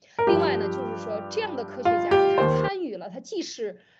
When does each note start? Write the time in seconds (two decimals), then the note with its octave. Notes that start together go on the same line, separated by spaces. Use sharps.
0.19 A#4
0.27 G2 F3 G4
1.85 F4
2.11 G4
2.38 D#2 D#3 C5